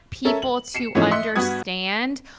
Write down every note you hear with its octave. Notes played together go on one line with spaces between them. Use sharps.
C#4 A4 A#4 E5
F#7
C7 C#7 E7
G#2 E3 F3 A3 C#4 D#4
D#5 E5 C6 F#6 B6 C#7
G2 B3 F#4 F#5 D#6 G#6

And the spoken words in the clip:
people to understand